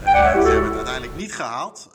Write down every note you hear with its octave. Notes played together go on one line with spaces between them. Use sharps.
G5
C#2 D5 F#5
C#5 E5
C#2 E4 G4
F#4 A4